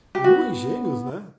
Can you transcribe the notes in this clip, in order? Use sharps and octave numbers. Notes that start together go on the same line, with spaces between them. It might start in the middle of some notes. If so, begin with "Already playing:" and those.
G4
B3 F#4